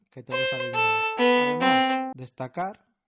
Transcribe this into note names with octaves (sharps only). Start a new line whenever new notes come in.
C5
A4
B3
C4